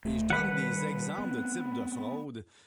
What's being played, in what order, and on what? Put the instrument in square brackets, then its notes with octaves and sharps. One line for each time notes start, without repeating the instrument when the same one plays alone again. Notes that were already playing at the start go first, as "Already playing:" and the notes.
[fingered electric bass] D1 A3
[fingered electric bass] D#3 G3 [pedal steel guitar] B4 F#5
[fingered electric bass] B3 C4